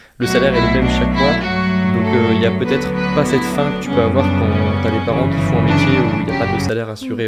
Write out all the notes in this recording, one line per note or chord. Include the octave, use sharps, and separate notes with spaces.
B1 B2 F#3 A3 F#4
E4
D4
E4
G2 F#3 A3 F#4
A4
D2 D3 F#3 B3 B4
B4
E4
D4
F#2 C#3 G3 B3 C#4
D4
C#4
G1 F#2 C#3 E3
D4
G1 F#2 C#3 F#3 G4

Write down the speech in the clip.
le salaire est le même chaque mois. Ouais. Donc, euh, il y a peut-être pas cette fin que tu peux avoir quand tu as des parents qui font un métier où il n'y a pas de salaire assuré